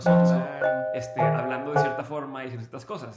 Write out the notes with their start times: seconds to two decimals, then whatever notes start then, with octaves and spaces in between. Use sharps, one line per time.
0.06 F3 C5 D#5 G5
0.62 C5 D#5 G5
1.19 D#3 G#4 C5 E5 G#5
1.75 D3 G#4 C5 E5 G#5